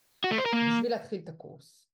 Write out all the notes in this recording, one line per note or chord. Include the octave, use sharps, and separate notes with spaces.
F#4
A3
C5
A#4
A#3